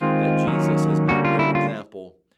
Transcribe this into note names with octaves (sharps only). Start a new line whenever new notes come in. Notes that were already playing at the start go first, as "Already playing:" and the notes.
Already playing: D#3 G#3 C4 F4
D#3 F#3 A#3 C#4
D3 G3 A#3 C#4 F#4
F4
E4
F4